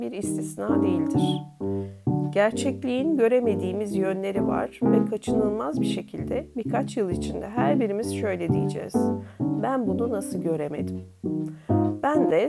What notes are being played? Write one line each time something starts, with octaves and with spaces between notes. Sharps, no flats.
D#3 G3
G2 C#4 D#4
D3 F#3
G2
D3 F#3
G2 A#3 C4
E3 G3
G2 A#3
E3 G3
C2 A3
C3 E3 G#3 A#3
C2 A3 B3
C3 E3 G#3
D2
C#3 E3 G#3
D2
C#3 E3 G#3
G2
D3 G3
G2 A3 B3
D3 G3 C#4 D#4
F#2 C4 D4
D#3 F#3
F#2
D#3 F#3
G#2 D#4 F4
F3 D#4 F4